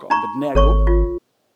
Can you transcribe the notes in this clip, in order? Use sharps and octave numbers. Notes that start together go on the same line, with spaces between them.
D#4 A#5 C#6
G#1 A4 C#5 C#6
F4